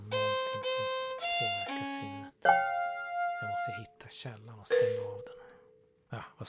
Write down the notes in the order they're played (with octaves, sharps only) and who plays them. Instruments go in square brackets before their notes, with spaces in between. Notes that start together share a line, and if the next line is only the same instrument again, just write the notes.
[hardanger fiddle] C5
C5
F5
C#4
[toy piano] C#5 G5 [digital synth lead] F5
[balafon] A#4 B4